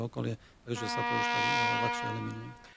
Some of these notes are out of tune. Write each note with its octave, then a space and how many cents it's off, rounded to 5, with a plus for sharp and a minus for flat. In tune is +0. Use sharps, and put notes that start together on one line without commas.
A#3 +45